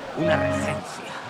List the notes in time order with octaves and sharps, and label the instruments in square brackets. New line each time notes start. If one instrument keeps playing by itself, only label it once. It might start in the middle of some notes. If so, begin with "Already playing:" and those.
[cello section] F#2 C#3 G#3 C#4 D#5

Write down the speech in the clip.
Una regencia.